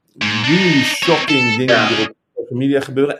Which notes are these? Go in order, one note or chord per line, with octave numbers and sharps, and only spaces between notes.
G#2
D4 D#4
C4 C#5
A4
C#4 D#5